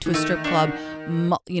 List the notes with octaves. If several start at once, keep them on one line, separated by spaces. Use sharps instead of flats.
E3
D#3 A3
D4 F#4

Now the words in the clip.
to a strip club you